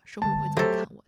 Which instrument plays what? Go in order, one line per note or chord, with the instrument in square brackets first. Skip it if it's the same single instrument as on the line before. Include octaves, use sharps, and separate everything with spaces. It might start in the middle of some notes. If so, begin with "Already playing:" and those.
[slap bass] D3 G3 G#3 [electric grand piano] A5
[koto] F#3 A4 [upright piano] A3 G4 C5